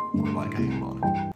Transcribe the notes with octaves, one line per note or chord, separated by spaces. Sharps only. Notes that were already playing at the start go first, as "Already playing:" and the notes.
Already playing: C6
G2 D3 A3
C2 C3 A3
G2 E3 G3 G5